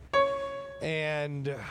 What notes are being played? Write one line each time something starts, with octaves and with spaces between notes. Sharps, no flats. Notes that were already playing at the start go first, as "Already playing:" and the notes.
C#5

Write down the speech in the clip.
And